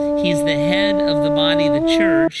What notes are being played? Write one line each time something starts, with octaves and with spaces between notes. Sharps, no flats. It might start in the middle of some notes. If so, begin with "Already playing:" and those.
Already playing: D4
E4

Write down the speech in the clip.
He's the head of the body, the church.